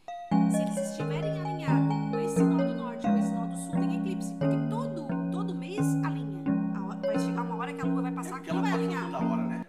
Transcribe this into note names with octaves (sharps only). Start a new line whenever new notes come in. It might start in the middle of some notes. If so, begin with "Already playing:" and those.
F5
F3 G#3 C#4 G#5
D#5
C#5
D#3 C#4 A#4
D#5
G#5
D#3 G#3 C#4 A#5
G#5
A#4
F3 A#3 C#4 A#4
C#5
F3 G#3 C#4 F5
F3 G#3 C#4
D#3 A#3 C#4 C#5
F3 C#4
D#3 C#4
F3 G#3 C#4
C#5
F3 C#4 A#4
F3 C#4
F3 C#4
A#4
A#5
F3 A#3 C#4